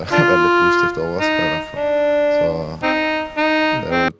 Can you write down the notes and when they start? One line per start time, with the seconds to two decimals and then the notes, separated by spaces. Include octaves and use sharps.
0.12 D4 F4
1.20 D#4
1.75 D4
2.83 C4 D#4
3.37 D#4
3.91 C4